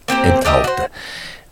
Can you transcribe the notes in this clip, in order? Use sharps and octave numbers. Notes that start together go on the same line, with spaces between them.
A#3 C4 G4 C5
D4 G4 D#5 E5
F#4 C5